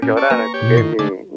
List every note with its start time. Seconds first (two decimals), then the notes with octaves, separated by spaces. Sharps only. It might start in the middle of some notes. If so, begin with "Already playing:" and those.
0.02 A#2 C#4
0.17 D5 A5 C#6
0.30 A#3 B4 G#5 A#5 C#6
0.54 G4 C#5
0.77 D#3 C#6 C7
0.99 D3 G#3 A3 D6